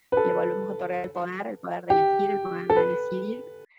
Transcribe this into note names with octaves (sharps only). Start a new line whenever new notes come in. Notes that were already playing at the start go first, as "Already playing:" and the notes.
B4
A4
G4
A4
B4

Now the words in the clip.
le volvemos a otorgar el poder, el poder de elegir, el poder de decidir,